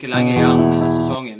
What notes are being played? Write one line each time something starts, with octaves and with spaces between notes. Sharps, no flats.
B2
E2
E4
E4